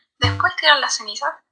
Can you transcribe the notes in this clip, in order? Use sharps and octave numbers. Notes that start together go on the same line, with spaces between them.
G2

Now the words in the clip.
después tirar las cenizas